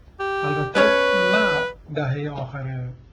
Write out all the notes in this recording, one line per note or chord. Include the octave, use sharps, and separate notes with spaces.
G4
B2 C#4 B4 C#5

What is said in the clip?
البته نه دهه آخر